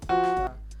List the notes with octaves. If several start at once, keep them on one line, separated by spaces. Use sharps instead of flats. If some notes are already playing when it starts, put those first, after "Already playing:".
F3 F#4